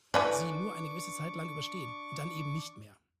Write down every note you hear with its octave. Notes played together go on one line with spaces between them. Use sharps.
E3 A3 C#4 D4 B4 D5 C#6 D6